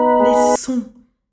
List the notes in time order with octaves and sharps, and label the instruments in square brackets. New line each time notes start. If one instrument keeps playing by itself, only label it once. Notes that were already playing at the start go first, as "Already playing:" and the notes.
Already playing: [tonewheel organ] B3 B4 [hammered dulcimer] D#4
[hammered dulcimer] G#4